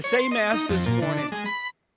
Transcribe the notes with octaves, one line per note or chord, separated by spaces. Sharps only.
C#5
C6
D#5
D#4
F2
A#2
D3
D4
G#3
B5